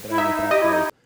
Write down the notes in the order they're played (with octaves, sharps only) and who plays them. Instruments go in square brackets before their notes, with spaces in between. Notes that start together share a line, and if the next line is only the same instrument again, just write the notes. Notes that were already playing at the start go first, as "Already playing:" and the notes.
[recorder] E4
[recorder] D#4 [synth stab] E5
[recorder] G4 [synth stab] D#5
[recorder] E4
D#4